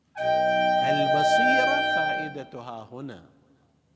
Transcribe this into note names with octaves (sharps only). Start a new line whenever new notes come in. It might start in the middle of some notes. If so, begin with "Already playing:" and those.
B1 D#5 G5